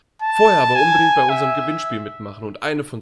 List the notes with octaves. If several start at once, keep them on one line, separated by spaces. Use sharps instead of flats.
A5
G#5
E5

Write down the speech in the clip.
Vorher aber unbedingt bei unserem Gewinnspiel mitmachen und eine von